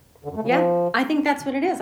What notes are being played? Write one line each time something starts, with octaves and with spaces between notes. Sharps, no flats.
D3
F#2
A3
C#3
F3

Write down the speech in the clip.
Yeah, I think that's what it is.